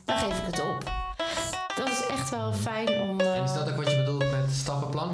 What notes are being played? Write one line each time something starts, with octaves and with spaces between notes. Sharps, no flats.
A3
E4
F#4
F#4
E4
E4
F#4
G4
G4
D5
C#5
D5
C#5